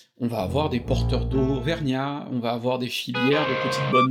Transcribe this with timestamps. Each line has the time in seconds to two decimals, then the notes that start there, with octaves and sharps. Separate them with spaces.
0.40 F1
0.84 A#1
1.31 A3
3.15 G#4 B4
3.33 G#4 C5 D5
3.46 C#2 D#3
3.93 D6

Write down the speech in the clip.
On va avoir des porteurs d'eau auvergnats, on va avoir des filières de petites bonnes